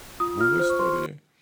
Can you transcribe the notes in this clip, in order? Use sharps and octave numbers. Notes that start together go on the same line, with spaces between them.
F4 D#6
F4 F6
C5
C#6
C5 C6